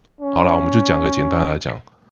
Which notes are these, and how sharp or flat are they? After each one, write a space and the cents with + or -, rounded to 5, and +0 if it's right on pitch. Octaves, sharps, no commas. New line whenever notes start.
C#4 +10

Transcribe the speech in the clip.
好了，我们就讲个简单来讲，